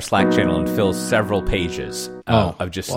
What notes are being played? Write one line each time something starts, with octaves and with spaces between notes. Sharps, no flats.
A#2 F#3 B3 D#4 F#4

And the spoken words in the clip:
slack channel and fills several pages of, Oh, of just wow.